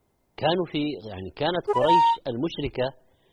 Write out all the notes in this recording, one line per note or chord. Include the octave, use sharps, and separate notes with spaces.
G#4
B5
D5
A#5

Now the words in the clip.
كانوا في يعني كانت قريش المشركة